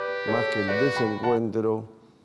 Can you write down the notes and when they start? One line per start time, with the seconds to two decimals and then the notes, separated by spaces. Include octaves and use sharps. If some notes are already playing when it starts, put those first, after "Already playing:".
Already playing: G4 B4 D5
0.28 A4 C#5
0.68 F#4 B4 D5
0.96 G5 B5
1.23 F#5 A5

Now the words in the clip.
más que el desencuentro,